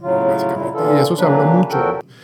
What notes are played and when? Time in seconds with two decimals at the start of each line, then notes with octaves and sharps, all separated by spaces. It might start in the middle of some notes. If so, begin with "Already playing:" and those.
0.01 A2 C#3 F#3 F4
0.54 A#2 C#3 E4
0.74 A#2 D3 E3 F4 A4
1.17 C#3 E3 F#3 A#3 D4 B4
1.71 E2 F3 F#4 A4 A#4 G5